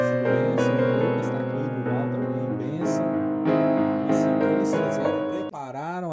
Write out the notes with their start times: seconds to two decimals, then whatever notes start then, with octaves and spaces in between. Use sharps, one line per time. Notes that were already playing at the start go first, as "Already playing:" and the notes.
Already playing: B2 C5 D5
0.25 G#3 C4 A#4 C5
0.58 B2 B4 C#5
0.79 A#4 C5
0.89 G#3 C4
1.00 A4 B4
1.22 B2
1.53 G#3 C4
1.85 B2 A4 B4
2.17 G#3 C4
2.49 G#2
2.81 D#3 G#3 C4 E4
3.13 G#2
3.45 D#3 G#3 C4 E4
3.77 G#2
4.09 D#3 G#3 C4 E4
4.41 G#2 A#4 C5
4.73 D#3 G#3 C4 E4 B4 C#5
5.05 G#2 B4 C#5